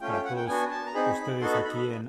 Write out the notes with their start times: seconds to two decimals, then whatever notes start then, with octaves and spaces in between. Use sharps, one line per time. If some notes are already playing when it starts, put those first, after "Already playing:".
0.01 A3 C#4 F4 G5
0.13 G5
0.25 F#5
0.36 G5
0.48 B3 D4 F#4 G#5
0.71 A5
0.86 A#5
0.94 C4 D#4 G#4 B5
1.41 B3 D#4 F#4 A4 C6
1.53 B5
1.64 B5
1.76 B5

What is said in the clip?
para todos ustedes aquí en